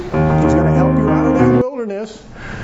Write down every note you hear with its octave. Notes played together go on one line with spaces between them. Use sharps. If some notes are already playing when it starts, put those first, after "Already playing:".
D#2
D#3
D#2
D#3
C4
C4
D#3
C4
B2